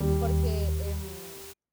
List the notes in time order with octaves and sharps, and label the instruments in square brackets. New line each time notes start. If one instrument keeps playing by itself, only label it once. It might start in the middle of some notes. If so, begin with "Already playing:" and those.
[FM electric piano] D#2 [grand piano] G3